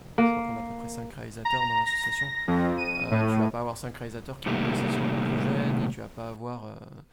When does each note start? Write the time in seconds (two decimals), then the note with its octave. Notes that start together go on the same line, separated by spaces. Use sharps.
0.18 A#3
1.45 A#5
1.86 A#6
2.48 F2
2.77 D#7
3.11 A2
4.46 A2 C3 D#3 G3 A3 A#3